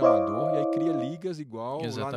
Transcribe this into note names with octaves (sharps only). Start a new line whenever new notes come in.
E4 C5 C#5 D#5 F5 D6